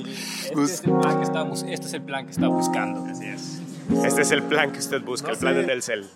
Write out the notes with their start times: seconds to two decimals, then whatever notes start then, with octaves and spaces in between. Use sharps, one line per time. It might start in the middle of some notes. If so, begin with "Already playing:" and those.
Already playing: F3 G#3 C4
0.85 D#3 F#3 C4 F#4 A#4
2.37 F3 C4 D#4
3.88 F3 A#3 C#4 G#4
5.40 F3 C4 F4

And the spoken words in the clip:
Este Pues, es el plan que está, este es el plan que está buscando. Este es el plan que usted busca, el plan de Telcel.